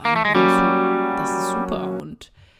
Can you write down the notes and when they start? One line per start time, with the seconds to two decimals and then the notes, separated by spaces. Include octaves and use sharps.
0.05 A#3
0.16 A3
0.25 G#3
0.35 F#3 G3 A#3 C#4 F#4